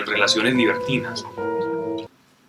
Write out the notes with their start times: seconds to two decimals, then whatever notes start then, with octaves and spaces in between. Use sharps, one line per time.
0.13 A#2 C5
0.54 A#2 B4
0.96 A#2
1.37 A2 A#4
1.58 E3
1.79 A2